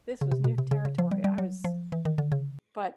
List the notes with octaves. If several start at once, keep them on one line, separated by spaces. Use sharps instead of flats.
C#3
C3
B2
C3
C#3
C#3
F3
G3
G3
F#3
F3
E3
D#3
D3
C#3